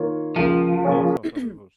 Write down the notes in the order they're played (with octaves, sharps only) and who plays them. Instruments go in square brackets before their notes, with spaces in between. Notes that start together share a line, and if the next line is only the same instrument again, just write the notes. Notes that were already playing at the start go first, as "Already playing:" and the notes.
Already playing: [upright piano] D#3 A#3 F4 C#5
[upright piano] C#2 C#3 A#3 F4 [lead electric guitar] F3
[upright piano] C#3 A#3 F4 G#4 C#5